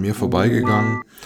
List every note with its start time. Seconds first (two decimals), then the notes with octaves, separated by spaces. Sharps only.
0.17 B2
0.63 A5 D6 B6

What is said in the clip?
mir vorbeigegangen